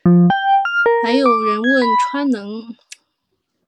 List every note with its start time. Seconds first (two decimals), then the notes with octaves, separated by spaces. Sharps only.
0.06 F3
0.30 G5
0.65 F6
0.86 A#4
1.26 D6
1.64 G#6
1.82 B5